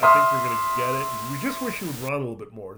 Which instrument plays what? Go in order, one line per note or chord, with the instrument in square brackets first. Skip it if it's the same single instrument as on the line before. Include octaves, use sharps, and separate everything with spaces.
[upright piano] E5 C6 D#6 F6